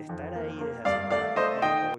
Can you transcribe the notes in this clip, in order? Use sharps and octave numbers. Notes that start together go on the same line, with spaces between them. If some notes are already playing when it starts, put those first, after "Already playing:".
Already playing: D#3
F2
A#3
A#3
G2 D5 F5
A3 D5 F5
A3 C5 D#5
D#3 D#5 G5